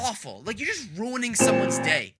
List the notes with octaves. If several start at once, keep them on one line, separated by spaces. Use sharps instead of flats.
A1 A#2 C4 C5 E7